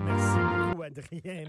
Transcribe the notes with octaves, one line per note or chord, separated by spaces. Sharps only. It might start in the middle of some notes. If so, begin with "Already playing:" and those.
Already playing: G2
A#3 F4
F2